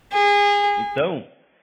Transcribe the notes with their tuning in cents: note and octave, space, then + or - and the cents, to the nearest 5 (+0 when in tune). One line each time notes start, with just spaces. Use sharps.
G#4 -30